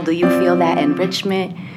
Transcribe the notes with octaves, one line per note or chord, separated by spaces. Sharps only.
F3 C4 D5